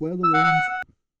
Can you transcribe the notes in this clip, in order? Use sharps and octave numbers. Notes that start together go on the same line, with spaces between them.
E6
F#5
F#5